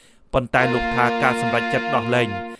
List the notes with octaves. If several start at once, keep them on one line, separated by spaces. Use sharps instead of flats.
A#3 F4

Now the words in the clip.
ប៉ុន្តែលោកថាការសម្រេចចិត្តដោះលែង